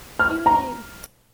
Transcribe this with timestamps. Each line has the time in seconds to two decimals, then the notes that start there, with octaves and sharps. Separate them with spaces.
0.19 F6
0.46 A#5